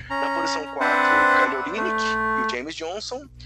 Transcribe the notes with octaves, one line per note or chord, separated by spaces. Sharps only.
C#4 A#5
C4 D4 B4 C5 E5 F#5
A3